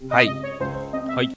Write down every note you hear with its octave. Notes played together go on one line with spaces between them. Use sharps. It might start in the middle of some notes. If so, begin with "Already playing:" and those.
Already playing: C3
D#5
C#2 D#5
C#5
C#2 C5
C4 D#5
E5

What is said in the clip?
はい。はい。